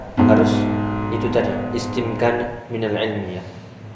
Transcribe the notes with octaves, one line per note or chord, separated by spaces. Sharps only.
B1 G#2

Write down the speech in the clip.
harus itu tadi istimkan minal ilmi ya.